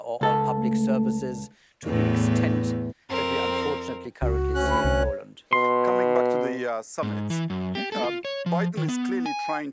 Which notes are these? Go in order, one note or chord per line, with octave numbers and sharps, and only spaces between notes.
C#2 A4
A3
E2 A2 B3
F2 C4 A#4
C#2 F#4
D2 C#4 F#6
B5
C2 C#5
B2 C6
G#2
E3
F#2
G4
A4
F4
C#5
F3
D#3
B3
G#5